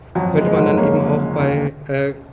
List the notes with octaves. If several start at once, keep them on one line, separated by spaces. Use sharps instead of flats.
F2 F#3
F#1 G#3
G#3
F2 F#3
C#3 A#3 C#4
F#1
F#1
D#2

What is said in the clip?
könnte man dann eben auch bei, äh,